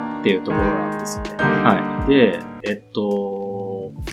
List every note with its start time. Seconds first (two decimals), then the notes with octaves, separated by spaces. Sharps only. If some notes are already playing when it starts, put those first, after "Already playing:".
Already playing: D#3 A#3 D4
0.50 D#3 G#3 D#4
1.39 D3 G3 A#3 D#4 G6